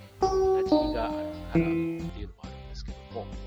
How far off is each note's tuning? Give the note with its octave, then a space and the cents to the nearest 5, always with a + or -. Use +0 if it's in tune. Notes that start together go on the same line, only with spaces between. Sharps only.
F#4 +45
D#4 -40
E3 +10